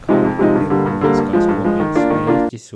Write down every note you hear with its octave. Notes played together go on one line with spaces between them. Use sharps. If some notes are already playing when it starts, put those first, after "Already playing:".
C3 F3 G#3 D#4
F2
C3 F3 G#3 D#4
G2
D3 G3 A#3
G2
D3 G3 A#3
G2
F3 G#3
G2
F3 G#3
D#3
A#3 D4 F4
D#3
A#3 D4 F4